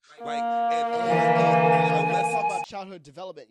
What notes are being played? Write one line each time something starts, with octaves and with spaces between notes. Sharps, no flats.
A#3
D3 E3 A#4 G#5